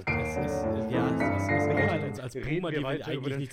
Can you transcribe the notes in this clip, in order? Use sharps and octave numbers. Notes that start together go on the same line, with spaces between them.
D#2 C7 D7
D3 F#3
A2
E3 A3 C4 D#4
G2 B6 C#7
D3 F3 A3 A#6 C7
G#2 A#6 C7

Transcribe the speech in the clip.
Ja, es, es, ja, es, es Egal, outet uns als Boomer, die wir eigentlich nicht